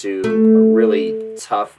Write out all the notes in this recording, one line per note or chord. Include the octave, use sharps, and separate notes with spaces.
A3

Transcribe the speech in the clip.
to a really tough